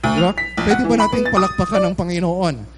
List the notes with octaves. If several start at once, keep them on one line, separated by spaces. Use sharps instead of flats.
D2
F7
B6
A#1
F#5
E3
B5
B3
A6
D#6
D5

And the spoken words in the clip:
Di ba? Pwede ba nating palakpakan ng Panginoon